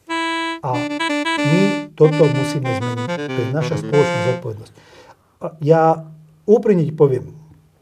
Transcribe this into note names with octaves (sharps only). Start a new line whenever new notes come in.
E4
D4
D4
E4
D4
E4
D4
C4
D4
D4
D4
C4
B3
B3
F3
D3
C3
B2
G#2
A2
F3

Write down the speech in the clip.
A my toto musíme zmeniť. To je naša spoločná zodpovednosť. Ja úprimne ti poviem,